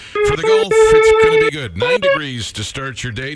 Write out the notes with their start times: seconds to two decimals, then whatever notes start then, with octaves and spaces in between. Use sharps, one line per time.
0.15 G#4
0.43 A4
0.71 A4
1.82 B4
2.02 C#5